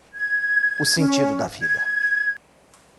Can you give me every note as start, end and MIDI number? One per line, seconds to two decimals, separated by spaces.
0.14 0.96 92
0.97 1.43 61
1.61 2.33 92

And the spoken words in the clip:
o sentido da vida.